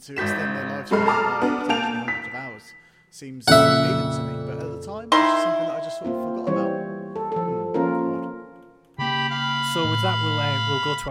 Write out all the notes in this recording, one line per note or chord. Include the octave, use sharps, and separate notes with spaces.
G#1 G6 B6 E7
F#2 G#3 A3 B5 F6 C7
A4 A5 A#5 D6 D#6 F6
B3 D4
A#3 G#5 A5 G6 D7 F7
B6
F2 A#2 C#3 E5 F#5
D#3 E4 C6
A#3 C4 F4
E3 G3 C4 C#5
A4
F3 A4
F3 A#3 C#4 F4 A#4
C#3 A#3 G4 B5
F5 B5
A2